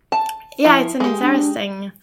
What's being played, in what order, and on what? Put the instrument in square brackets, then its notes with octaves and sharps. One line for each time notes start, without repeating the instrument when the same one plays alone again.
[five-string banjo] A5
F3 E4
G#3 G4
[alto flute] D4